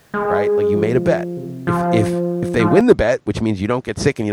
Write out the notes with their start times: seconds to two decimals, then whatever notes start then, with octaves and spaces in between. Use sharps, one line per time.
0.14 G#3
0.75 F3
1.37 C3
1.67 F3
2.59 F3